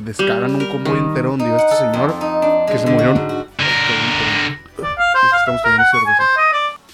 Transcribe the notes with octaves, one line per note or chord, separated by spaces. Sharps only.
G3
A#4
D#3
D#4
F#5
A4
F2
D#4
D4
G#3
D3
F#4
G#2
F#4
D3 A#4
D5
F5
C5
F5
E5
A#4
F#5
C#6
G#5
C5
D#5
D5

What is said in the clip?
descargan un convoy entero donde iba este señor, que se murieron... Ay, cabrón, perdón. Es que estamos tomando cerveza.